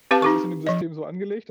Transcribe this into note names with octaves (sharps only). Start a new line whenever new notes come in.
C4 G4 B4 F5 A5
D#4 G4 C#6
F3 D#5